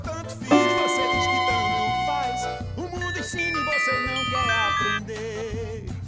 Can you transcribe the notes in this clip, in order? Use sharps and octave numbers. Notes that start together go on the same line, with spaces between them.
D4 F4 F#4 F#5 C6
A6
D7
D#6
B6
G7
D6
G6
G#6